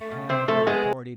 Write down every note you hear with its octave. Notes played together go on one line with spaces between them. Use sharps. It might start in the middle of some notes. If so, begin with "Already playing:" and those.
Already playing: A3
B2
C3 C4 C5
F3 A3 A4
G#3 B3 G#4